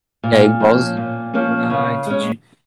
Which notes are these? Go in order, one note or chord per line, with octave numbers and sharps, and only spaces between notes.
A#2
F3 A#3 C#4
A#2
F3 A#3 C#4
C#3
G#3 C#4